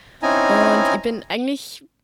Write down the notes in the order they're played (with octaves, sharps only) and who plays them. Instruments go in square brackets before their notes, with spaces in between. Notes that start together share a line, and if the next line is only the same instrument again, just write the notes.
[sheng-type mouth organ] C4 C#4 D#4 E4 G#5 A#5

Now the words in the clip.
Und ich bin eigentlich